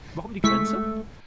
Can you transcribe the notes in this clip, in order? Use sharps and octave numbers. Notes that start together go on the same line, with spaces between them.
G#3 A3 E4 C#6 E6 B6